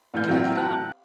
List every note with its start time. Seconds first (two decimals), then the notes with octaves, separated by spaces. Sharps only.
0.14 A#1 A2 E3 F6 G6
0.29 F#3 C4 E4
0.56 A5 F#6